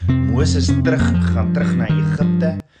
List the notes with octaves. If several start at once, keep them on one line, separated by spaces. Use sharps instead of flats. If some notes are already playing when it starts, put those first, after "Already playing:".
Already playing: F2
C3 C4
F2
C3 C#4
C4
F2 A#3
F3
G2
G2
G2 D#3
G2 F3